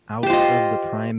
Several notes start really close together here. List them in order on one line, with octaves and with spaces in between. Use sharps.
G4 C5 F4 D#5